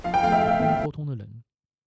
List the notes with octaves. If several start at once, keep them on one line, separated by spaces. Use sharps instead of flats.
F3 F5
G5
A3 F5
E5
A3
A2